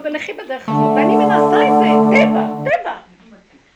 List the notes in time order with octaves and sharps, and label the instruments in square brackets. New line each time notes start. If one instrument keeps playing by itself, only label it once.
[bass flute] D3 [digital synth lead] A3